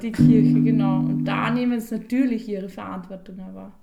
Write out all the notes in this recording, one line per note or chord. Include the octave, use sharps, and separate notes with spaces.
D#3 B3 D4